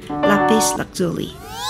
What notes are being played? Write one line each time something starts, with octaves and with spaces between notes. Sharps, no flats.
D3
D4 D5
F#3